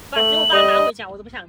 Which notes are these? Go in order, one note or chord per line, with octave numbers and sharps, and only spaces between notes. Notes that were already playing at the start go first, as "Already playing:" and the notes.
A3 F#7
G3 D#5